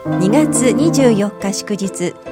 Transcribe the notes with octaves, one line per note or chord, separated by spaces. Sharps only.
D#3 C4 D#4
C4
A#3 D4
D4
A#3 D4
D4
D#3 C4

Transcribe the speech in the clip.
2月24日祝日